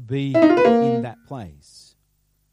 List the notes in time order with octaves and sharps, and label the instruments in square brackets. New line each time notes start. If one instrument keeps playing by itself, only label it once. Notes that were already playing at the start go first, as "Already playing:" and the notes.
[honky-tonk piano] E4
D#4
F4
B4
A#3